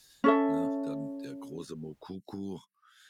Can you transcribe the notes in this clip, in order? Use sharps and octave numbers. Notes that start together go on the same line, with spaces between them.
C#4 A4 E5